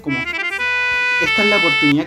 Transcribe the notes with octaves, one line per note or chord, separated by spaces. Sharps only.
E4
F4
E4
G4
F4
G4
B4
A4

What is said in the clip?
como, esta es la oportunidad